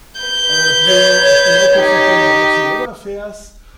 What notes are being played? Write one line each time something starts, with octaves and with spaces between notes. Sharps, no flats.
B4 G6
C#5
D#4 G4